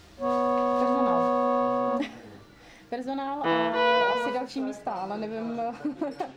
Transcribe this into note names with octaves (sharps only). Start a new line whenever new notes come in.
B3 C#5
E3
B4